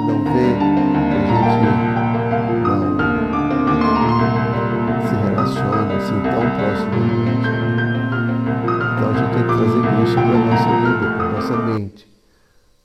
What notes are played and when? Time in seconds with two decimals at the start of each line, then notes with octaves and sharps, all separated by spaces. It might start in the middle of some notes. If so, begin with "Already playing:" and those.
Already playing: D3 A#5
0.09 C4
0.26 D#2 A#5
0.43 G3
0.60 D3 A5
0.77 C4
0.94 D#2
1.11 G3
1.28 A#2 A#5
1.35 A5
1.42 G5
1.46 A#3 A5
1.63 C2
1.80 F3
1.96 A#2 G5
2.14 A#3
2.31 C2 F5
2.48 F3
2.65 D3 D#6
2.82 C4
2.99 D#2 F6
3.16 A3
3.33 D3 D6
3.51 C4
3.67 D#2 D6
3.81 A3 C6
3.95 A#5
4.02 A#2
4.09 C6
4.19 C2
4.36 C2
4.53 G3
4.70 A#2
4.87 C2
5.04 C2
5.22 G3
5.38 C3 D#6
5.56 C2
5.72 C2 D#6
5.89 G3
6.07 C3
6.24 C2
6.41 C2
6.58 G3
6.75 A3
6.92 A#2
7.09 A#2
7.26 C4
7.43 A3 G6
7.60 A#2
7.77 A#2 G6
7.95 C4
8.12 A#2 F6
8.29 C4
8.46 C2
8.63 F3 D#6
8.80 A#2 F6
8.97 C4
9.14 C2
9.32 F3
9.49 A#2 D6
9.66 A3
9.83 C2
10.00 F3
10.17 A#2 G5
10.34 A3 A5
10.51 C2 A#5
10.68 F3 A#5
10.85 A3 F6
11.02 A2 F6
11.20 A2 D#6
11.37 C4 D6
11.54 A3 D6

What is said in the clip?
não vê, que a gente não se relaciona assim tão proximamente, né? Então a gente tem que trazer Krishna para a nossa vida, para a nossa mente.